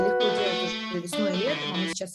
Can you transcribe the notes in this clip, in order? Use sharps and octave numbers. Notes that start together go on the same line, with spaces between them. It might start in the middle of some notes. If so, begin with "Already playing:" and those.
Already playing: F#4 B4
B3
A3
F#3
A3
D4
A3
E3
D3
E3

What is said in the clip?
легко делать уже весной и летом, а мы сейчас